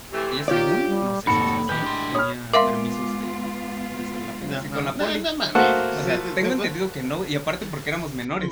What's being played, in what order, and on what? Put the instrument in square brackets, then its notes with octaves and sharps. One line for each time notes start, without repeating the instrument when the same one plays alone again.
[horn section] E3 A3 C4 [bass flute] G4
[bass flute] D#3 [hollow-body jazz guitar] F4 C#5 D5 [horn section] G4
[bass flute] G3
[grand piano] F1 C#7 [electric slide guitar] G#2 F#4 A4 [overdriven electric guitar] A#3 D#4 [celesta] B5
[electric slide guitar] A2 G#3 G4 [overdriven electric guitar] D#3 B4 [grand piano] G6
[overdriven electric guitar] D4 C6
[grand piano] C#5 B5 F6 [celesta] D#6
[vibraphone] G#3 [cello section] B3 F4 [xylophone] A#4 E5 F5 [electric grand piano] C6 D6
[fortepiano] A3 A#3 F#4 C5 F#5